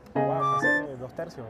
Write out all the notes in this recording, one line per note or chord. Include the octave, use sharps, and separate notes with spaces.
C#3 G#4 D#5
D6
D4 C5 D5 A6